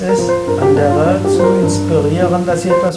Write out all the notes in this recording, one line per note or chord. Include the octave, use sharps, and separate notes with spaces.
A#4
F3
C5
G2 A#4
G4
G2 D4
F4
G2 D4
G4
F3
C5
A#4
G2
G2
F3
F3
C5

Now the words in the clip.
ist, andere zu inspirieren, dass sie etwas